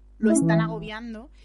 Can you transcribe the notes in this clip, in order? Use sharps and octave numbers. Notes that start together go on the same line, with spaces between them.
A3
E4
C#4
E3